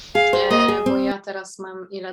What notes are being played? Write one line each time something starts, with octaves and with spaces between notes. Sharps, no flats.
G#4 F5
C5
A#3 D#5
G#4
C4